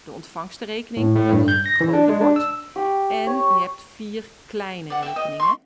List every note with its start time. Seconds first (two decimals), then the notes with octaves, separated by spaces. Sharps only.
0.97 A2
1.16 A2
1.33 G2
1.48 G6
1.66 A#6
1.81 E3
1.93 D4
2.09 G#3
2.21 D4
2.36 E6
2.76 G4
3.27 C#5
4.90 D5 F#5
5.02 E5 G5
5.16 D#5
5.40 C6 C#6